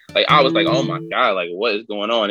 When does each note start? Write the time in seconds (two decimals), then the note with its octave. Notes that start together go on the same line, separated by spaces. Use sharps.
0.09 D4
0.29 E3
0.67 D3